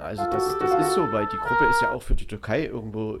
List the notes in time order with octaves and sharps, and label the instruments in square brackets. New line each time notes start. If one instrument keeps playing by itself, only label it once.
[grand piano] F4 [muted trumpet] A4
[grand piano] F#4
G4
F#4
F4
F#4
[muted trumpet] A#4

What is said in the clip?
Also das, das ist so, weil die Gruppe ist ja auch für die Türkei irgendwo